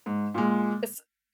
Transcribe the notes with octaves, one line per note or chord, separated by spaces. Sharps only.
G#2
A#2 G#3